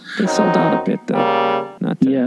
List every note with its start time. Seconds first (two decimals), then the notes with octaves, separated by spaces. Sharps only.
0.23 F#2 F#3 C4 D#4
1.13 C#3 G3 A#3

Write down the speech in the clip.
They sold out a bit though. Not to, Yeah.